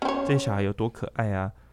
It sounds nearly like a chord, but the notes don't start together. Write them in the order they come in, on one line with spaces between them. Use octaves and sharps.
C#4 C4 C#5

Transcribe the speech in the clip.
这些小孩有多可爱啊！